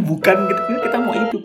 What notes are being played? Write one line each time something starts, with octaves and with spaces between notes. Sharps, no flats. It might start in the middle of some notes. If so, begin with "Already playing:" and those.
B4 E5
B4
B4
A#4 F5
G#4
A4
A#4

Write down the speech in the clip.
bukan. Kita kita mau hidup